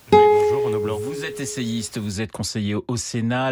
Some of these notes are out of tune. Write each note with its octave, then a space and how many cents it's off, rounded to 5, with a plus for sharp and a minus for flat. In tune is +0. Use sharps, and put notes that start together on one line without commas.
G#4 +20